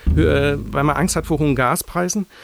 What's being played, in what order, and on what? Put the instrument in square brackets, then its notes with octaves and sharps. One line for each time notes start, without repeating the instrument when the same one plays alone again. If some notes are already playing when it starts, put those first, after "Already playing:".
[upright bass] G#1 D#2